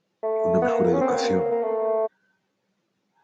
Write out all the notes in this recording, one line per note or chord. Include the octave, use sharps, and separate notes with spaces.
A3
B3
A#3
C#4
C4
B3
A#3
A#3
A3